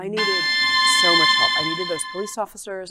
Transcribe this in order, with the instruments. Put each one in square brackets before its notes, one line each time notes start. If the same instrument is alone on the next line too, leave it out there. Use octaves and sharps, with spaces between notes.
[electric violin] C6 A6